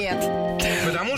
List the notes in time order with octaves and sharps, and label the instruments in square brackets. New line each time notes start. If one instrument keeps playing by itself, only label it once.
[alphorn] F3 [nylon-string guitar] G4 [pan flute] D#5